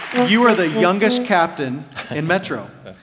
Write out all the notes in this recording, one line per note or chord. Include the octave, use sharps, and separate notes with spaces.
B3
A3
A3
B3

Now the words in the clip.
you are the youngest captain in Metro.